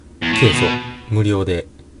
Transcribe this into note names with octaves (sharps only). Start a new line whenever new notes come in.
E2
A2
D#3
B2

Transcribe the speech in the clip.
ケイ素無料で